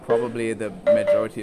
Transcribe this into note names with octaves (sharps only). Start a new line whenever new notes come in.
A#4
D5
D5